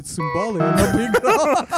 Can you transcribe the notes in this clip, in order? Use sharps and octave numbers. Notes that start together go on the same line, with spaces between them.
B4 C#6
D#3 E3 F#3 E4
G5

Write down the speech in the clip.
цимбалы, и она бы играла.